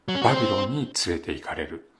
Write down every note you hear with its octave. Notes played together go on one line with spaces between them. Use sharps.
F#3
C#4
F#4
C4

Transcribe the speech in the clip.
バビロンに連れて行かれる。